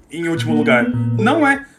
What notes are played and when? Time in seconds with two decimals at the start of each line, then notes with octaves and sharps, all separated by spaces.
0.23 F#6
0.37 A#2
0.49 A#3
0.63 A#3
0.81 B3
0.94 A#2
1.19 A4
1.41 B6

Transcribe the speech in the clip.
em, último lugar. Não é.